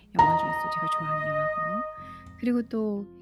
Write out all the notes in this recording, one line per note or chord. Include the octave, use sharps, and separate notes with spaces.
D#5 A#5